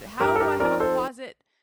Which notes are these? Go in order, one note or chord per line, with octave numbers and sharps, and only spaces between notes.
G2 G4 A#4
A4
G4 A#4
F3 C4 D#4 A#4 D5
A4 C5